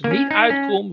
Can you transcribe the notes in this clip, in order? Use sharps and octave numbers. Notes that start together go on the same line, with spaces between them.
A#3
C#4
D#4
C#4